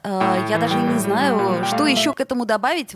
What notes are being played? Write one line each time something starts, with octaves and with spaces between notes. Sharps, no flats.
A2 G5
A2
E3
G3 G5
A2
G3
G3
A#2
G3
G5
A3 F5
A#2 F5
E5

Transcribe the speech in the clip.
А, я даже не знаю, что еще к этому добавить.